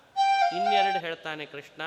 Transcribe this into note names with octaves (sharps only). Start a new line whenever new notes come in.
G5
F5
G5